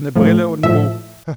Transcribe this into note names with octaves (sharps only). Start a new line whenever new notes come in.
A2 F3
A2 F3 E5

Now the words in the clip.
Eine Brille und ein Buch